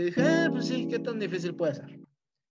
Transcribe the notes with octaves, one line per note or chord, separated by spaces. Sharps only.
E3 G3 A#3 C#4 E4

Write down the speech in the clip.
dije, ah, pues sí, ¿qué tan difícil puede ser?